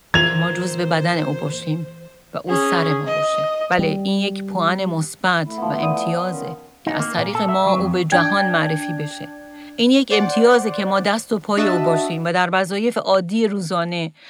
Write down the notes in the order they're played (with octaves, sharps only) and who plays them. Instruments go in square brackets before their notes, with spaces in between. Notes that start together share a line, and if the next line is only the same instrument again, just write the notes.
[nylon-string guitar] A#2 F4 [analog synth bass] E3 [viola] C5 [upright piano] G#6 F7
[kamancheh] C#4 G#4
D#5
[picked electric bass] G3
[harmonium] A3 E4
[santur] F3 B3
[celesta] D5 D#6 D#7
[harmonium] D#3 C#4
[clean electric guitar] D#4
A#3
A#2
A4
E5
F#3
F2
[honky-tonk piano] D4 G5 [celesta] G#6
[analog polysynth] C5 D5 F#5
D4 F#4 D#5 E5 A5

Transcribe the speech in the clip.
که ما جزو بدن او باشیم و او سر ما باشه. بله این یک پوان مثبت و امتیازه که از طریق ما او به جهان معرفی بشه. این یک امتیازه که ما دست و پای او باشیم و در وظایف عادی روزانه